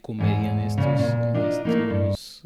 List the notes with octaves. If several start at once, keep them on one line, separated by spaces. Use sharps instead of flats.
E2 G#2 G#5
A#2 C#3
A#2
D4 D#4 F4
A3 A#3 D#4
G2